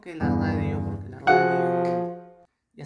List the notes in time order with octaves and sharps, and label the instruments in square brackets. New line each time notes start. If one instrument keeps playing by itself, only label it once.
[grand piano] E2 G2
[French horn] F3 [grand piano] F#4 G#4 F5 [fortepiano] F#5